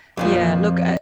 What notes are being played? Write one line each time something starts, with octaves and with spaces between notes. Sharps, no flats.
F2 A#2 F3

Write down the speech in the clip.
Yeah, look, uh,